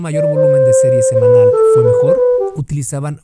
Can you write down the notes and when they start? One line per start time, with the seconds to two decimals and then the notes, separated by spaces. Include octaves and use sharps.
0.14 D5
0.35 C5
1.14 C5
1.20 B4
1.52 A4
1.84 B4
2.06 C5
2.16 B4
2.39 G4